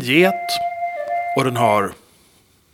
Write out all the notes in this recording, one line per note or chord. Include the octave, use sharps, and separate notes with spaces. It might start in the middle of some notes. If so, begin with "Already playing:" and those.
F5
F5
D5
F5
F5